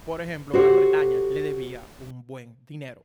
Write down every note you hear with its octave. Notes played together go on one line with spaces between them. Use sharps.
F#4 G4 A4 C5 C#5 F#5